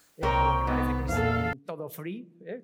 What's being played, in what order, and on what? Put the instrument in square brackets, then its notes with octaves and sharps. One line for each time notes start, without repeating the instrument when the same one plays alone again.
[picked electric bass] C2 [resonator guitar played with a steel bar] A#2 A#4 C#5 [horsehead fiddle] G5
[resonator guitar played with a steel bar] G#2 [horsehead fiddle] B3
[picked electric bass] E2 A#2 [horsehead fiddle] A4 F5